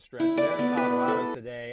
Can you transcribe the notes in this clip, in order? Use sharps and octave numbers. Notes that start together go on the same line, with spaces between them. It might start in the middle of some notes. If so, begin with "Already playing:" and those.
E4
D5
B3
B4
A4